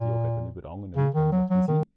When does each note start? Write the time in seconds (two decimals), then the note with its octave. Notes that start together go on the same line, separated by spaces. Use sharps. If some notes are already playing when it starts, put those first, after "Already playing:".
Already playing: A#2
0.96 C#3
1.15 D#3
1.32 F#3
1.50 F#3
1.68 D#3